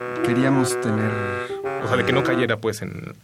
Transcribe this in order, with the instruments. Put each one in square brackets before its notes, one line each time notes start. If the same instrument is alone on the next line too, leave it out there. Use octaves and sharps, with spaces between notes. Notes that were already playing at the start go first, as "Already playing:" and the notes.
Already playing: [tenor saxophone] B2
[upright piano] E4
F4
E4
[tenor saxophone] C#3
[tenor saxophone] C3 [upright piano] F#4
[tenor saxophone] B2
[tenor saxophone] C3 [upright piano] G4
[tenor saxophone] B2
[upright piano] G4
[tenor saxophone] C#3 [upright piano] G4
[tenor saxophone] C3
B2
[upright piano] G4
[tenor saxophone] B2 [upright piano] F#4
[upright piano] E4
[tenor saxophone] C3 [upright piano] F4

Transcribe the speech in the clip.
queríamos tener... O sea, de que no eh, cayera pues en...